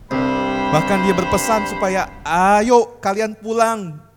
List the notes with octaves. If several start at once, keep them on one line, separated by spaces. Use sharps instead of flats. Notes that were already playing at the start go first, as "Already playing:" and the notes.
C2 G2 G3 C5 B5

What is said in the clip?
Bahkan dia berpesan supaya ayo kalian pulang,